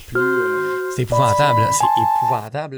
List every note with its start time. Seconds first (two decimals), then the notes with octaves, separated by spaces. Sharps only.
0.15 F#4 C5 F6
1.12 D5 B5
1.80 G#5 A5 C6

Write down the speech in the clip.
plus... euh, c'est épouvantable, c'est épouvantable.